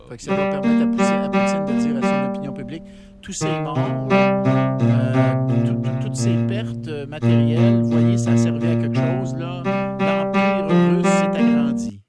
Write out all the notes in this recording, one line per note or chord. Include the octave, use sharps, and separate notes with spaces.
G3
A#3
G3
G3
A#3
G3
D#3
C3
G3
C3
A#2
C3
A#2
C3
A#2
A#2
A#2
A#2
A#2
A#2
C3
G3
G3
G3
F3
G3
A#3